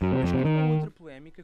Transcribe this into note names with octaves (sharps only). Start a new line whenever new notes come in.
F#2
C3
F2
C3
D#3